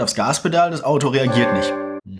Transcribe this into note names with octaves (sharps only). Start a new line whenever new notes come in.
G2 D4 C5 C#5 G5